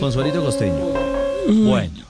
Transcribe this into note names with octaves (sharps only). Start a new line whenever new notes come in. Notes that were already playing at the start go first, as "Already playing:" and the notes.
Already playing: C#5
C#4 C5
C5
C#5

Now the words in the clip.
Con suerito costeño. Bueno.